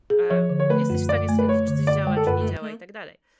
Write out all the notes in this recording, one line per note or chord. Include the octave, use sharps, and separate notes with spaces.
G#4
F3 C#5
D3
C#5
A3 B4
F#2
F#2 D5
A3
B4
A3 C#5
D3
F#2 D5
G#3
A4
F#2 B4